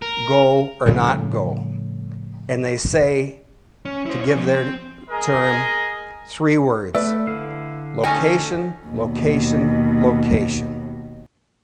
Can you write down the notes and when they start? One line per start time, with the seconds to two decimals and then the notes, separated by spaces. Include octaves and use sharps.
0.02 A#4
0.86 A2 C#3 F3 G3
3.85 C#4
4.06 E4 C5
4.21 C#4 C#5
4.36 F3 G#3
4.48 C4
5.10 G#3 G#4 A#4 D#5 G#5 A#5
6.95 A3 B4 D5 E5
7.27 D3 E4 F5
8.04 A3 C#4 D#4 G5 G#5
8.87 D#2 B2